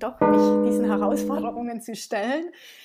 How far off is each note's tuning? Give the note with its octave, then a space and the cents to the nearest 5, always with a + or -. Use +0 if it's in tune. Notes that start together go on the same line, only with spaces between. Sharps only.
G#3 +0 D4 +40 B4 -15